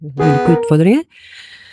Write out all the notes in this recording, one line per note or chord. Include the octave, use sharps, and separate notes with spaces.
B3 G#4
A#4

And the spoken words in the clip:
ulike utfordringer.